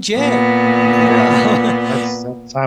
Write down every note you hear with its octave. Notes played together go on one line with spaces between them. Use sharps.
A#2 B3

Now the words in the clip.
Jay. There you go. Yeah, that's that's hi,